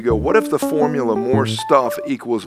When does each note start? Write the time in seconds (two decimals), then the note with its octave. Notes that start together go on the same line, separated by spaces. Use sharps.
0.10 D2
0.30 D4
0.62 C#4
0.82 B3
1.16 G4
1.33 A2
1.59 A5
1.85 D5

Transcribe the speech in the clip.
go, what if the formula more stuff equals